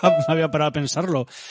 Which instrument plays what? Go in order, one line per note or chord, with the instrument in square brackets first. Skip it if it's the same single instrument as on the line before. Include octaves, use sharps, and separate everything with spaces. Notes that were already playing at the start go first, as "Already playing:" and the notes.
[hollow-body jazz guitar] E5